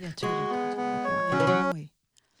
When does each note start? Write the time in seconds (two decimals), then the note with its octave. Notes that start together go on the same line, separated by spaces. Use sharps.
0.23 G#3 F#4
0.50 B3
0.77 B3
1.04 C#5
1.32 F#3 C#4
1.40 E3
1.47 F#3